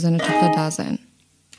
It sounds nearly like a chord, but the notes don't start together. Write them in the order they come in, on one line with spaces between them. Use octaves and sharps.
D#5 E4 D#4 G#4